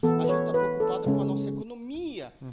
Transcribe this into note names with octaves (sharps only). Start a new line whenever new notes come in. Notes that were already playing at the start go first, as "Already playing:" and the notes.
E3 B3 A4
B4
C#5
B4
A4
C#3 G#3 C#4